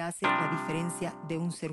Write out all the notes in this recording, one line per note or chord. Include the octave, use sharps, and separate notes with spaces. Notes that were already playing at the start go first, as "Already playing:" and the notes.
C3 F3 G3 D4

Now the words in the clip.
hace la diferencia de un ser